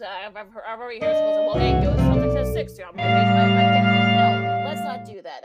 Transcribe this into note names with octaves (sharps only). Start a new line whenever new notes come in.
D4 D#5
D1 C2 E3 C#4 D#4 F#4
G2 D5
C3 F3 C4
B1 A4 D5
A2 G3 F5